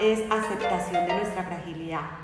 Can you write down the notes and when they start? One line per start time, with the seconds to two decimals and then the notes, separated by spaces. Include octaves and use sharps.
0.43 D#5 A#5
0.60 A4 B4 D5 F5
0.94 D#5 F5 F#5
1.09 G4 D#5 E5 A#5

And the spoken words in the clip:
es aceptación de nuestra fragilidad